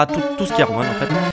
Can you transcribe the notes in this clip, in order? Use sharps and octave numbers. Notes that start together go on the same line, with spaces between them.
D4
C#4
A3
G3
D3
E3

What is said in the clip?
Tout, tout ce qui est hormones en fait.